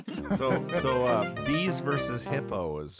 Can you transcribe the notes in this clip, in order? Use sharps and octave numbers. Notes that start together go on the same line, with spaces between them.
D2
C3 D#3 G3
D#5
D2 D5
A#4
C5
C3 F3 D#5
F5
D2 D#5
D5
D#5
C3 F3
D#5
C2 D5
A#2 G3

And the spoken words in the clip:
so so uh, bees versus hippos.